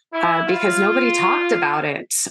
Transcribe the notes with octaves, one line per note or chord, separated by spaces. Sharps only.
E4
F4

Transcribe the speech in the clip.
Uh, because nobody talked about it,